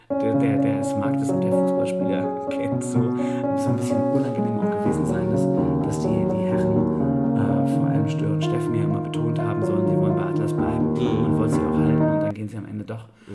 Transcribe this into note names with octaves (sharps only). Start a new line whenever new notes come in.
C#4
C#3
C#4
C#4
C#3
F#3
C#4
F#3
C#4
G#4
C#4
B2
B2
C#4
C#4
B2
C#4
G#4
G#3
G#3
D#2
F#3
C#3
D#2
D#2
F#3
F#3
D#2
D#2
C#3
A#3
C#3
D#3
D#3
D#3
F4
D#3
F4
D#3
F4
F#3
D#3
F4
D#3
D#2
D#2
D#2
D#3
D#2
D#3
D#4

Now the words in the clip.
der, der, des Marktes und der Fußballspieler kennt. So, so ein bisschen unangenehm auch gewesen sein, dass, dass die, die Herren, äh, vor allem Stör und Steffen, ja immer betont haben sollen, sie wollen bei Atlas bleiben. Man wollte sie auch halten und dann gehen sie am Ende doch